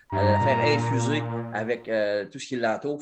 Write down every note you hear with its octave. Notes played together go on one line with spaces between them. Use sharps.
G2 A#5
A#2